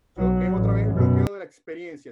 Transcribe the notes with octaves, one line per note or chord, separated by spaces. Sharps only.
B1 F#3
A1
F#2 B2